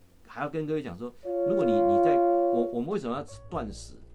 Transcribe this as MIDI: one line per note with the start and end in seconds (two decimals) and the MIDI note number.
1.25 2.74 65
1.25 2.74 73